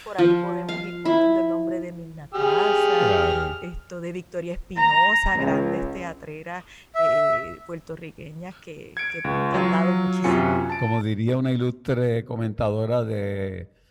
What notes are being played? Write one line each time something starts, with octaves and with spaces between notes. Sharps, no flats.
F3
F5
E4
G4 G#4 F6
A#5
C#2
E5
G#6 C#7 D7
C#2
F#3 F4
F#2 C3 F4 F#4 G#5 C#7
A5 D7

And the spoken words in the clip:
Por ahí podemos ir poniendo el nombre de Mirna Casa, esto de Victoria Espinosa, grandes teatreras eh, puertorriqueñas que, que han dado muchísimo. Como diría una ilustre comentadora de